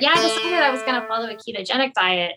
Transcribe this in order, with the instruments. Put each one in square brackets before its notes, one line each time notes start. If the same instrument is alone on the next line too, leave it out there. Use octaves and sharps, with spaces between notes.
[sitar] A3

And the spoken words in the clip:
yeah, I decided I was going to follow a ketogenic diet.